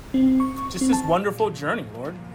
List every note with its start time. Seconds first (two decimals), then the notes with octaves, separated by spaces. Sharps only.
0.14 C4
0.40 C#6
0.81 C4
0.93 A5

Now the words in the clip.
just this wonderful journey, Lord.